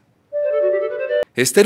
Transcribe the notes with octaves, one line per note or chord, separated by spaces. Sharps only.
D5
C5
A4
F#4
G4
A4
B4
C5
B4 D5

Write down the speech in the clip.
Esther